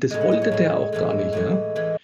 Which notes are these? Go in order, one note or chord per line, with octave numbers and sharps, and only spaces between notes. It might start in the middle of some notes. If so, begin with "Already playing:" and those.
A2 G#3 D#5
F#5
D#5
C#5
A2 G#3
A2 E3 G#3
A2 E3 G#3
E3 G#3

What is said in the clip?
Das wollte der auch gar nicht, ja.